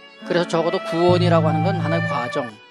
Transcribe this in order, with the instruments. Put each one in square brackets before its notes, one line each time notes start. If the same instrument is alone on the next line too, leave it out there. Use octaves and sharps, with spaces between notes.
[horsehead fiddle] A3 C#4
E5
[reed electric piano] A2 E3
[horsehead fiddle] G5
D5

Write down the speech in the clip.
그래서 적어도 구원이라고 하는 건 하나의 과정,